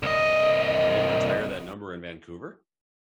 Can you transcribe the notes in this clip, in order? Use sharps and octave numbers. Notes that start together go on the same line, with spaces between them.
C2 D#5